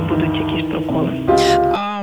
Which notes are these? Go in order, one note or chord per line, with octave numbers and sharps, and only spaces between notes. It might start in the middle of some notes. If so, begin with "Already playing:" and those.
Already playing: D2 G2
D#3
E3
C3
C#2 F4 G4
F4